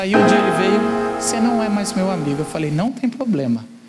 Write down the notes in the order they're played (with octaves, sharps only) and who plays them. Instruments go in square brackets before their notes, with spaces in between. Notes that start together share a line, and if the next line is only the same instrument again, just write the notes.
[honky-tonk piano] A#2 C4 E4 G#4 G6